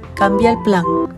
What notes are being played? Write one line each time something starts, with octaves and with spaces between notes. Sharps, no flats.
E4 G4 B4 C6
B5
A5
B5
E4 G4 B4 C6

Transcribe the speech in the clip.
cambia el plan,